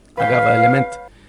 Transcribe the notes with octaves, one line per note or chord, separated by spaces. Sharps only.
B4 C#5 F5 G5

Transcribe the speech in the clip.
אגב, האלמנט